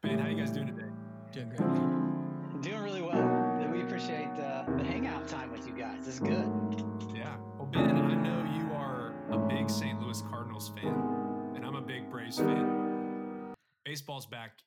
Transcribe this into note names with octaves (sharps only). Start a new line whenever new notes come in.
A2 E3 G3
D3 F3 G#3 C4 E4
B2 F#3 A#3 D#4 F#4
E2 C3 D#3
G#2 D#3 F#3 A3
F2 C#3 E3 A3 D4
G#2 E3 A3 C#4
C3 D#3 G#3 B3
D#3 G3 B3 D#4